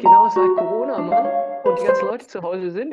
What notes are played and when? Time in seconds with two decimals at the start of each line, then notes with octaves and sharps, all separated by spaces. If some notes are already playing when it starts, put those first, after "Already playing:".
0.06 A#5
0.36 F#4
0.57 E5
0.98 D4
1.12 F5
1.25 C#5
1.66 B4
1.88 C5